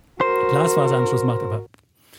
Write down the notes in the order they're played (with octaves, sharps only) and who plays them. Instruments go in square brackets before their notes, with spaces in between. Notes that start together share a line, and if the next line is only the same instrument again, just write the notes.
[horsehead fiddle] F#4 A#4 [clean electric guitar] C5